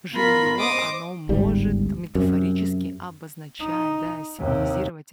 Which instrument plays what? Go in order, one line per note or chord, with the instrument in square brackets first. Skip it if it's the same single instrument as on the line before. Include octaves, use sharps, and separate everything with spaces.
[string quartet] B3 F4 A#4 B5
C5 D#5 D6 D#6
[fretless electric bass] G1 C#2 G#2 G3
F#2 C3
[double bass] D#4
D#2 C3